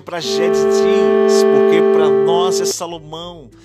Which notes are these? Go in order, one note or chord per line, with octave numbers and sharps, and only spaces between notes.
A3 G4